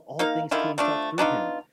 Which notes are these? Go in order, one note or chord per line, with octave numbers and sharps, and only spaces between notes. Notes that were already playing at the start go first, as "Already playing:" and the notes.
A#3 D#4 F5
D3 D#3 E4 F4
F3 A3 D4
B3 D4 D#4 F4